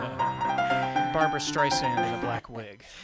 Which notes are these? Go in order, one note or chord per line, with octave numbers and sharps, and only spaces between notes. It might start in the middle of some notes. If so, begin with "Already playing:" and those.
Already playing: C3
C2 A#5
A#5
C2 G5
F5
C3 F5
G5
D3 G5
D3 G5
D3
A#5
F2 G5
A#5
F3 G5
A#2